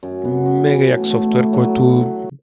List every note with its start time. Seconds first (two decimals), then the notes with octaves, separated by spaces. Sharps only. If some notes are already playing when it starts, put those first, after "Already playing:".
0.03 F#2
0.25 B3
0.46 F#4
0.67 E3
0.88 A2
1.10 A3
1.32 E4
1.53 F#3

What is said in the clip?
мега як софтуер, който